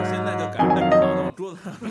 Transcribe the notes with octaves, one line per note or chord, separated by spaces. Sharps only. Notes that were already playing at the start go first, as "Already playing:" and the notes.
Already playing: G#2 F#3
F2 D#3 F#3 G#5
G#5
F5
D#5
C#5